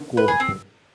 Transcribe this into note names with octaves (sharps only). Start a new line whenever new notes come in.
B4
G#4
C4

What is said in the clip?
corpo